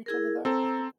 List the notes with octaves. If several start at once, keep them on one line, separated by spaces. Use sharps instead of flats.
E4 G#4 A#4
C4 A4 A#5 E6